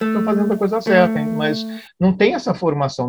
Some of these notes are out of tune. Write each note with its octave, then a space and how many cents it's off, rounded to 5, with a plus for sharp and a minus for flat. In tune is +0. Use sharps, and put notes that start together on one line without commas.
A3 +0
A3 +15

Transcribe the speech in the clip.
que estão fazendo a coisa certa, hein? mas não tem essa formação.